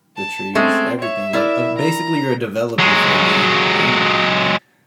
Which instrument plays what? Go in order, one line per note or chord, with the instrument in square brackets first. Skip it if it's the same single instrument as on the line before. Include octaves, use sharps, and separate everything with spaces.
[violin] A5
[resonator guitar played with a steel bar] G#3 A3 C#4 [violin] C4
[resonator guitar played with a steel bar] C#5 [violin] E5
[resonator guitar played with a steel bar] E4 A#4 D5
[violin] A#5
[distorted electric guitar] F#3 G#3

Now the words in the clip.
the trees, everything. Like uh, basically, you're a developer for a game. Yeah,